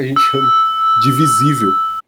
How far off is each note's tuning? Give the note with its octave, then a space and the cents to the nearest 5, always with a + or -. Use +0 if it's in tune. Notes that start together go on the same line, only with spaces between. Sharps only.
E6 -5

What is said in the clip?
a gente chama de visível.